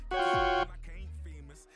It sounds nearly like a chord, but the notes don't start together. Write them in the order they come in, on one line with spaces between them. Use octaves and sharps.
F#4 C#5 G5 F4